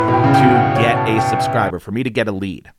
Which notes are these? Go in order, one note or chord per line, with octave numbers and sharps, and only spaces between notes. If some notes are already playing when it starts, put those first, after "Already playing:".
Already playing: A2 B4
B2
G5
C#3
G5
B2
F#5
C#5
A5
G5
E5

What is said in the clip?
to get a subscriber, for me to get a lead.